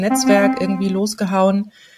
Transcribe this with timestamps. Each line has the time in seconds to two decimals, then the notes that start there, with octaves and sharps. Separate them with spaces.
0.10 C4
0.26 C4